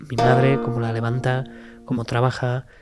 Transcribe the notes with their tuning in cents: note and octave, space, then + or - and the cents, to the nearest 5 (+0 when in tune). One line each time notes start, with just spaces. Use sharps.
A#3 +0 D4 +40 F4 +0